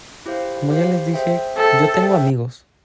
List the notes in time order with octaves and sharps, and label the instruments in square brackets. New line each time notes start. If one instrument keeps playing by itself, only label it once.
[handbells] E4 G4 C5 F5
E4 G4 C5 F5
G#4 C5 E5 G5
[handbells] G#4 C5 E5 G5 [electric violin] A4
[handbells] G#4 C5 E5 G5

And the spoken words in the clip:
Como ya les dije, yo tengo amigos,